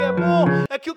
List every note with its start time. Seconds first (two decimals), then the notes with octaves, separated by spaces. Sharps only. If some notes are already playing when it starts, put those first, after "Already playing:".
Already playing: F#2 B4
0.17 F3
0.46 C#3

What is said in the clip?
é bom, aquilo